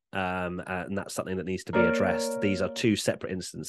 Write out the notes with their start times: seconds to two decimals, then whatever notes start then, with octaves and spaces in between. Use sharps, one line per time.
1.73 A#3 A#4 C#5 D5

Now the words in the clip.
Um, uh, and that's something that needs to be addressed. These are two separate incidents.